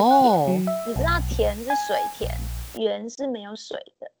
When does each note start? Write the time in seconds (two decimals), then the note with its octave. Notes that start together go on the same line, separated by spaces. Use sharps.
0.11 F#5
0.48 F#3
0.67 E5
0.96 B1
1.70 G#5
2.23 A#1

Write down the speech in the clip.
Oh. 你知道甜是水田，园是没有水的。